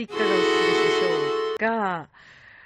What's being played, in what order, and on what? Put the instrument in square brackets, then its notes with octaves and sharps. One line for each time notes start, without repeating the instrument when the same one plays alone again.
[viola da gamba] E4 F#4 G#4 [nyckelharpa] A4 C6